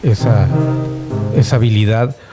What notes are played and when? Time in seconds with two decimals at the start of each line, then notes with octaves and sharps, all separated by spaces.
0.19 C3 D#3
0.49 C3 D#3
1.10 G#2 C3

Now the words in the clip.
esa, esa habilidad